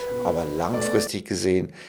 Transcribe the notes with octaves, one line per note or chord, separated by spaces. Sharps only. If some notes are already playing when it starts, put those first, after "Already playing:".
Already playing: B4
B2 B3
B2 A3 D5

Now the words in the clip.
aber langfristig gesehen